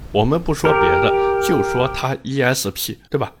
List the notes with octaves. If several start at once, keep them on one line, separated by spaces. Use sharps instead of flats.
G4 A#4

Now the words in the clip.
我们不说别的，就说它 ESP，对吧？